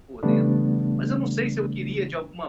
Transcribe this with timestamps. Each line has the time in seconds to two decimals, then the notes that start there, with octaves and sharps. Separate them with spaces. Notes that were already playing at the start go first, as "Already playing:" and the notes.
0.23 C#3 E3 G3 A3 B3 D4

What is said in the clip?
por dentro. Mas eu não sei se eu queria de alguma